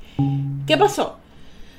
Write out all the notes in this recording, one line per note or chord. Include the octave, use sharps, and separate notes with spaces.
C#3